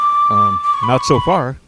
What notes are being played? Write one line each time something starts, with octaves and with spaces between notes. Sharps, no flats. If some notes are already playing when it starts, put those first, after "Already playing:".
Already playing: D6
D6
C#6
B5
C#6
C#6
B5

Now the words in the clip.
Um, Not so far.